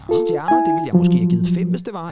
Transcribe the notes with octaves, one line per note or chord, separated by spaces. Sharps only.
F4 A4
E4 G#5
F3 F#3